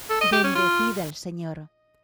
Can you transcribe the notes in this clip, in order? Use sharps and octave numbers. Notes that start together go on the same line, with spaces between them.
A4
D#5
G4
C#4
F4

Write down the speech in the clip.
bendecid al Señor.